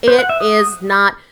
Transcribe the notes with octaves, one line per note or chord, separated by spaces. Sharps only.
C5
F#5
E5
D#6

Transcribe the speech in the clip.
It is not